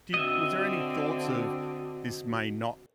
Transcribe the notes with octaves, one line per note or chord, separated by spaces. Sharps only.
D3 C4 F#4 D#5 E5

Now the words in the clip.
Did was there any thoughts of this may not